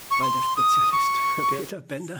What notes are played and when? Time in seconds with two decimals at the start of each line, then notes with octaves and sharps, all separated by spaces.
0.11 C#6
0.22 C6
0.57 D#6
0.92 C#6